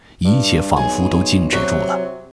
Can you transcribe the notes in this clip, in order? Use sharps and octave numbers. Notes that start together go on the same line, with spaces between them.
G2
B1 G#4
C3 F#3